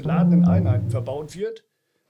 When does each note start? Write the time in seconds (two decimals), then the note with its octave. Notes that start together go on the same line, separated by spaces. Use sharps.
0.05 D#3
0.12 F3
0.48 G2
0.57 G#2
0.66 A#2